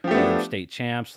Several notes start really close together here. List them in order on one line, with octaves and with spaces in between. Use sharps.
F3 G4 A3 B3 D4